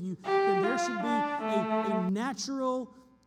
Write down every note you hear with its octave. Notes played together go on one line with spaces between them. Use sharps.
G4
F4
D4
A3